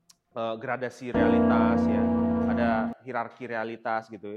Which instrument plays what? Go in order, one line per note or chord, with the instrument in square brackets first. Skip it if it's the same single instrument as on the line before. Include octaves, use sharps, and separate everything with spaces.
[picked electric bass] G#1 F2 [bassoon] E3 [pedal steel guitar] A#3 [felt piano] D4 E4 A#4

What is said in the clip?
uh, gradasi realitas ya, ada hierarki realitas gitu.